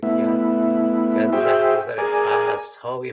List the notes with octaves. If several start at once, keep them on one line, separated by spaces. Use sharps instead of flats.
A3 B3 E4
F#4 G#4 C5 E5 G5
G#4 A#4 D5 G#5